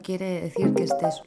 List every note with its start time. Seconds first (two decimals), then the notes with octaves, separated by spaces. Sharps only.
0.56 A#4
0.62 C#3 G#3 C4 D#4 G#4
0.76 G4 A#4
0.90 C#5 F5
1.04 D#5 G5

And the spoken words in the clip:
quiere decir que estés